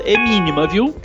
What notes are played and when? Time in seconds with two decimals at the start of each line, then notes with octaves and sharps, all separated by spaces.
0.15 F#4 G#5